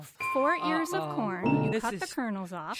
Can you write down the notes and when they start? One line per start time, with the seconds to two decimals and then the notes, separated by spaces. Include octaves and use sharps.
0.20 C6 D7
0.87 F4
1.43 B1 D3 A#5 E7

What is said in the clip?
genius. Four ears of corn. You This cut the kernels off.